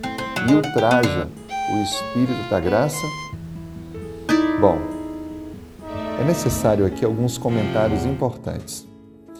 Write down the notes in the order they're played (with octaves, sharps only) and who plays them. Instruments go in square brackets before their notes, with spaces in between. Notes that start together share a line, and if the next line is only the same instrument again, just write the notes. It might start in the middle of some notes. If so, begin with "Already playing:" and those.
[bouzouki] C4
C4
F#3
G#3
F#5
G4
B3
D3
[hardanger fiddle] G5
C#5
F4
B3
C6
[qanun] D#4 E4 D5
[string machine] A3 D5 E5 [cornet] D#4
[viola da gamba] C3 F3
[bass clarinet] E2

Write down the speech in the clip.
e ultraja o Espírito da graça? Bom, é necessário aqui alguns comentários importantes.